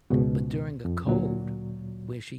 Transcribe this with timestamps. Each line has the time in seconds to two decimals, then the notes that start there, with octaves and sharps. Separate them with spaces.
0.10 C#2 G#2 B2
0.85 F2
1.07 D2 A#2 F#3